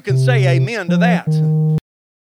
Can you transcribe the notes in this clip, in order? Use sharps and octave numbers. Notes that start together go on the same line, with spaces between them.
C3
F3
D#3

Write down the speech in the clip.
can say amen to that.